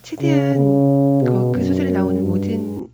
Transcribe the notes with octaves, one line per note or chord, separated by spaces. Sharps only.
C#3
C#3
B2
F#2
G2